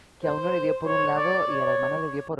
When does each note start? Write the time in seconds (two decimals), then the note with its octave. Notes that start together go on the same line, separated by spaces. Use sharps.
0.24 C5
0.86 C#5
1.16 D5
1.47 C#5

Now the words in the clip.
que a uno le dio por un lado y a la hermana le dio por